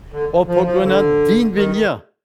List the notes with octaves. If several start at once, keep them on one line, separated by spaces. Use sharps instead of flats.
D3
F3
F3
D3
D#3